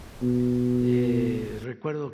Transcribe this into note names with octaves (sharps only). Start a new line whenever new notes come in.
B2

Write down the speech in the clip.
Eh, recuerdo